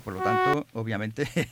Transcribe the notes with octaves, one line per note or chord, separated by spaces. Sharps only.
F#4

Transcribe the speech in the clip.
Por lo tanto, obviamente,